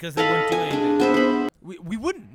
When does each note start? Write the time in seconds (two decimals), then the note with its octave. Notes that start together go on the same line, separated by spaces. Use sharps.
0.17 A4 D#5 F5 B5
0.52 G#5
0.71 G#3 D4
1.00 B3 C5 E5
1.14 C5 B5